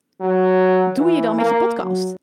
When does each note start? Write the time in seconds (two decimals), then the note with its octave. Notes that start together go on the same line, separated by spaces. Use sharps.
0.20 F#3
0.96 E3
1.37 A#3
1.80 F#3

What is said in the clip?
doe je dan met je podcast?